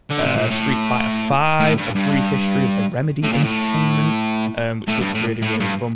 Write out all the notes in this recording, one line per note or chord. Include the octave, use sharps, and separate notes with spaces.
D3
C3
A#2
A2
A2
G2
G2
A2
A#2
A2
A2
G2
A2
A2
G2